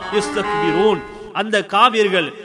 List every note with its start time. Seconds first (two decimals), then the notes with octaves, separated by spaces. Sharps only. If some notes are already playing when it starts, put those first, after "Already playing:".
0.01 F#3
0.12 G#3
0.22 D4
0.33 G3
0.44 G#3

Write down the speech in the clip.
யுஸ்தக்பிரூன். அந்த காவிர்கள்